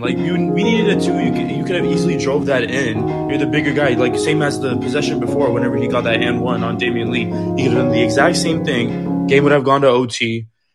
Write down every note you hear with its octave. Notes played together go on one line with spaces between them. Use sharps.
F#2 F3 F4
D#4
F#2 F3 F4
G#4
F#2 C#3 F3 A#4
G#4
F#4
F#2 C#3 F3 D#4
F4
C#2 B2 F4
C#2 B2
D#2 C#3 F3 G#4
D#2 C#3 F3
F#2 D#3
F#2 D#3
D#2 D#3 F#4
D#4
D#2 D#3
D#2 D#3
D#2 D#3 F4
F#4
G#2 D#3 G#4
F#4
G#2 D#3
C#2 B2
C#2 B2 F4
F4
C#2 B2 C#5
B4
C#2 B2 A#4
G#4
F2 D#3 B4
F4
F2 D#3 F#4
F#2 F3
F#2 F3 F4
F4
G#2 F3
G#2 F3 D#4
F4
D#2 D#3 F#4
C#5
D#2 D#3
D#2 C#3 F3
D#2 C#3 F3 B4
C#2 C#3 F3
C#2 C#3 F3
D#3